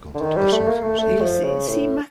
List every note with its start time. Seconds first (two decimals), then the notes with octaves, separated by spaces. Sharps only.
0.15 D3
0.21 D#3
0.37 G3
0.52 A3
0.67 A#3
0.83 A3
0.98 A3
1.21 F3
1.44 C#3
1.68 A2